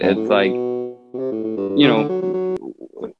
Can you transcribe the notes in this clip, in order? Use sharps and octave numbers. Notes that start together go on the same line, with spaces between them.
F#2
A2
B2
B2
C3
A2
A2
G2
G2
D3
D3
F#3
F#3
F#3